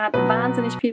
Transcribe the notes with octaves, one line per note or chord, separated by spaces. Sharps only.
B2 F#3 B4